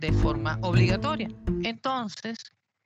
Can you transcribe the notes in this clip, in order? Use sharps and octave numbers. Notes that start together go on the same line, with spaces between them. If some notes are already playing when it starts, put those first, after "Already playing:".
G1
A2
A1 A#2
A3
F3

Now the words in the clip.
de forma obligatoria. Entonces,